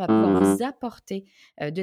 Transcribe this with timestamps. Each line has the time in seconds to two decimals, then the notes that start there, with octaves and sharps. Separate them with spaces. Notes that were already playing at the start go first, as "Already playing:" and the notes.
0.08 A2
0.25 G2
0.34 F#2
0.40 G2